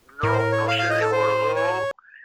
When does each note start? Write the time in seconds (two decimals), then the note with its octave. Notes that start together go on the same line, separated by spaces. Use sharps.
0.23 A2 A#4
0.33 C5
0.38 A#4
0.52 C#5
0.68 F5
0.78 F5
0.90 D#5
1.01 A4
1.12 C5
1.56 C#5